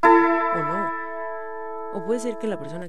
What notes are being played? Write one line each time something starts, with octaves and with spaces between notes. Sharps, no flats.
E4 A4